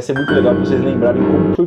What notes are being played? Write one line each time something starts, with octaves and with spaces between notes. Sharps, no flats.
G6
G1 F#2 D#3 G3 F#6
G1 F#2 D#3 G3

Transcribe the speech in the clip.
ser muito legal para vocês lembrarem como foi